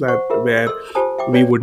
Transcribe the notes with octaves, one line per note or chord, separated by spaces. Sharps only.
C5 F#5 C#6
F4 G#4 A#4 E5
A4 D#5 C6 E6
F4 G4 C5 G#5 A5 D#6
E5 G5 D6
G4 B4 C#5 D5 G5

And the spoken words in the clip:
that where we would